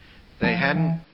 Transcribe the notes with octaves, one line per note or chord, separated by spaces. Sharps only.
F3
F3
E3